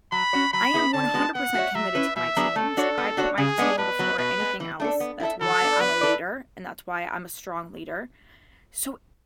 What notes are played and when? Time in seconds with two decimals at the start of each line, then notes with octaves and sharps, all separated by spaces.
0.12 F#3 B5
0.33 C#4 F#4 C#5
0.53 F#3 B5
0.74 B3 E4 G#4
0.93 D3 A5
1.14 G#3 B3 F#4
1.35 B3 F#5
1.54 F#4 C#5 E5
1.75 F#3 E5
1.95 C#4 E4 B4
2.16 B2 E5
2.36 F#3 B3 D4 G#4
2.56 A3 A4
2.77 D4 F#4 C#5
2.98 B3
3.17 D4 F#4 C#5
3.38 C#3 G#4
3.58 G#3 B3 D4
3.78 A2 B4
3.99 F#3 B3
4.18 B2 B4
4.40 G#3 B3
4.60 E3
4.80 A3 D4 A4
5.00 B3
5.20 E4 A4 E5
5.41 E3 A4
5.61 B3 D4
5.81 B3 B4
6.01 E4 A4 D5